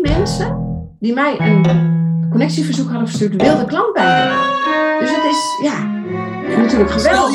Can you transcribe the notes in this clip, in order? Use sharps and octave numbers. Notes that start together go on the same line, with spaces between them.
E1 C2 D#3
E3 G#5 C#7
F3
C#2 G2
C4 F#5
C#5
D#4
B5
G#3 F4
A2 F3 F#4
G3 C4 D4 E4 F#4 G4
D2 F4 C#5